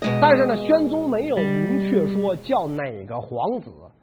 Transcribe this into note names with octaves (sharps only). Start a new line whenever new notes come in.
B2 G#3 D#5
G3